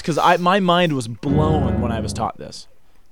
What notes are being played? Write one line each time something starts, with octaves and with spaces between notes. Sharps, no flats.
G1 D2 C#3 F#3 G#3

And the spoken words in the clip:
Because I my mind was blown when I was taught this.